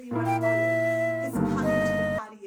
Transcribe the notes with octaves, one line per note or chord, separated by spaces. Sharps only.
A#2 A#3 E4
G5
E5
G1 G2 D#3 A#3
D#5